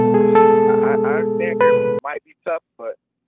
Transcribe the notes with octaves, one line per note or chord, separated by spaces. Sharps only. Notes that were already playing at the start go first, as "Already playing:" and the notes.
Already playing: B2 G#3 B3 A4
G#4
A4
B4